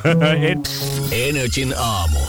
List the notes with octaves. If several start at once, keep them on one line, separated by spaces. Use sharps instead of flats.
E3
D3
C#3
C#3